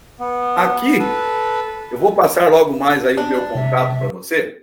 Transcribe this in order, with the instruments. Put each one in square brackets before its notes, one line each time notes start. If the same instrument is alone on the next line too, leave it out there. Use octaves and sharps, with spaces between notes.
[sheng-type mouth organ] B3
A4 B4
[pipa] D4
[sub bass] C3 [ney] E5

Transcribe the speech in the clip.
Aqui, eu vou passar logo mais aí o meu contato para você.